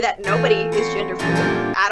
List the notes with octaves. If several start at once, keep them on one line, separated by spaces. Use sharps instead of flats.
E3 F3 A3
B3 C4 C#5
F#2 A#2 E3 F3 A3 G4
F3 G3 A#3 D4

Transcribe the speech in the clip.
that nobody is gender fluid like, at